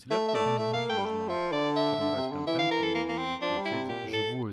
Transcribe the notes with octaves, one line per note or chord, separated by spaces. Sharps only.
A3 E5
E5
A3 D5
D5
A3 E5
A#3 F5
A3 G5
G3
A3
F3 E5
D3 D5
E5
D3
C3
D3
E3 E5
F5
A#4
A4
A#3
A#3
C4
F3 D4
G3
E4
C3
A#2 G4
A2
A4